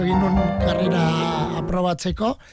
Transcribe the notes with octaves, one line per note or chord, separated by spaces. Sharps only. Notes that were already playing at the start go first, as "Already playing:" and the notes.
Already playing: D3
A#5
G2 F5 A5
G2 D5 F5
F5
A1 C5 D#5
A#3 G4
F3
A4
A1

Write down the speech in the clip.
egin nun karrera aprobatzeko,